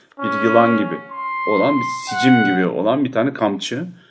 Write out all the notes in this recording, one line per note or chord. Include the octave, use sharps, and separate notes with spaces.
C#4
C6
F#5